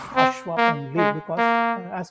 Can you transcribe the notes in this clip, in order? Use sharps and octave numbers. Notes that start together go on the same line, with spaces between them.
C4
A#3
G#3
A#3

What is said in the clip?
Ashwa only because uh, as